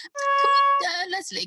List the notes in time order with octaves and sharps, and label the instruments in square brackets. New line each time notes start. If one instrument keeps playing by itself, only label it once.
[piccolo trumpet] C#5